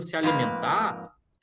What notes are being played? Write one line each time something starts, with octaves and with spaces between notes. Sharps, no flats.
F2 G#2 A#3 B4